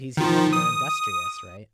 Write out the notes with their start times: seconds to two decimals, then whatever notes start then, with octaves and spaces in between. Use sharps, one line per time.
0.17 D#3 F3
0.53 D#6